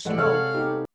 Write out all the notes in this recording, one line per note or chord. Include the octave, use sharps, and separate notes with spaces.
E3 G#3 A3 A4 D5 F#5
C3 A4 C#5 F5 F#5
B3 D#4 G4